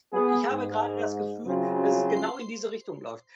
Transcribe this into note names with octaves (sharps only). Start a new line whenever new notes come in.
B3 G#4
G#2
F#2 C#3 F#3 C4 F4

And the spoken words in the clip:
Und ich habe gerade das Gefühl, dass es genau in diese Richtung läuft.